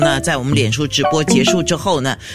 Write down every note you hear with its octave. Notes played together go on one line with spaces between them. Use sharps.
E4 E5
A2
D5 F#5 C#6
F#3 A#3
F4 E5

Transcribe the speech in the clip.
那在我们脸书直播结束之后呢，